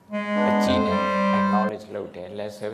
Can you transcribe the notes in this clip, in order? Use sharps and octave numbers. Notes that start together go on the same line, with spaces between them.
G#3
B3 D4
F2 C5
G3